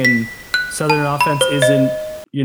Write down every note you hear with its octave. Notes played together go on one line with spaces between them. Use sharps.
B6
F#6
A5
B5
C5
D#5